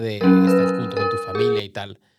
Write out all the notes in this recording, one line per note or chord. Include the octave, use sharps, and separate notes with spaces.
F#3 C#4 A#4
B4
A#4
A#4
G#4